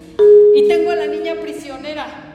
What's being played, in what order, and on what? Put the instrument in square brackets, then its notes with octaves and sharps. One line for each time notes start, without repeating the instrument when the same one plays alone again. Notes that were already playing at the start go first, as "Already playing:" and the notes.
[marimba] G#4